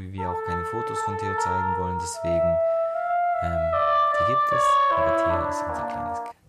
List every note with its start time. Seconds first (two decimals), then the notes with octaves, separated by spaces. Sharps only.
0.20 A4
0.99 A4
1.38 A#4
2.16 E5
2.94 F5
3.34 E5
3.73 D5
4.13 D5
4.52 C#5
4.91 E4
5.30 D4
5.70 A#3